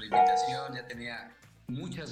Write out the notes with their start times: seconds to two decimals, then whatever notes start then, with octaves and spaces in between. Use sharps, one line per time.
0.12 A#4 B4 F#5 G#5